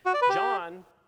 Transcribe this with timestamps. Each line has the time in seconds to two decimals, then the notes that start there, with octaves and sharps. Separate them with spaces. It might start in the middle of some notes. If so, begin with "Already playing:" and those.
0.06 F#4
0.14 D5
0.22 B4
0.30 G4